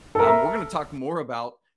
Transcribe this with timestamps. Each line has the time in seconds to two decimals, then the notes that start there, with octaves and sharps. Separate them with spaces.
0.15 A4
0.19 A#4
0.23 E5
0.27 A#5